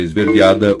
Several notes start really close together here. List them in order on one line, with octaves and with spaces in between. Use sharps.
D#4 A4 E4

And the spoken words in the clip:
esverdeada